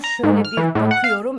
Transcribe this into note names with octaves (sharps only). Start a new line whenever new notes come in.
A#5
G#2
F6
E3
A2
F#5
F5